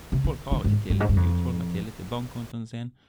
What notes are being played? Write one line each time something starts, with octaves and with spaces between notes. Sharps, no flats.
C3
D3
D3
G#2
G2
G#2
G2
F2